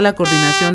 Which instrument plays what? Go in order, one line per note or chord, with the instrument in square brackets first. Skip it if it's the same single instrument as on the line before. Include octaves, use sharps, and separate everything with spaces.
[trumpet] G4